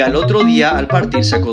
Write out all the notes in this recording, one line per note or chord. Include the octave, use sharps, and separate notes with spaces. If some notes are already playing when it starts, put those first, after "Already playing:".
A1
B2
A#3
C#2
C3
F#1
G#2
F#2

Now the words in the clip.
al otro día, al partir, sacó